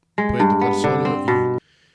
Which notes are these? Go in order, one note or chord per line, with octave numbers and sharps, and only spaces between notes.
G#3
G2
B3
D3
C4
B2